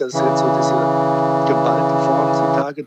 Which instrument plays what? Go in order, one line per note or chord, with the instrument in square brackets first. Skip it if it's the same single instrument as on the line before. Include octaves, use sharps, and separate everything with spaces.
[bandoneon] C#3 E3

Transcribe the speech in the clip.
dass jetzt so diese geballte Form zutage